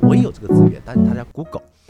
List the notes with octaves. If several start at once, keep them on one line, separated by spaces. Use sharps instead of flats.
B2 G3 B3
A2 E3 G3 D4 F#4
F#2 F#3 A3